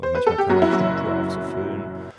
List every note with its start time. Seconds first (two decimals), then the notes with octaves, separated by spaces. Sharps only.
0.03 C5
0.15 B4
0.27 A4
0.38 G4
0.49 F#2 F#3 F#4
0.62 E4
0.72 F#3 F#4
0.80 F#1